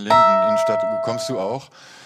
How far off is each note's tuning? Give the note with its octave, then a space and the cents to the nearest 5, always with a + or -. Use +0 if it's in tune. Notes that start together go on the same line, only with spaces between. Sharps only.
E5 +0 A#5 +0